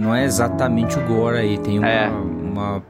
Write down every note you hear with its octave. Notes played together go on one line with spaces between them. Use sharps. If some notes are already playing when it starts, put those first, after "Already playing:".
Already playing: E4
F#2
E3
D5
G#3
D4
C#4
E2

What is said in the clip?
Não é exatamente o Gore aí. Tem uma, É. uma